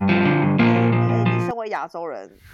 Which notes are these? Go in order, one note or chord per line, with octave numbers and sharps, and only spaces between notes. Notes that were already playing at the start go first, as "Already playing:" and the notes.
Already playing: G2
F3
D3
G2
A#2 F3 A#3
A#2
F3
A#2
F3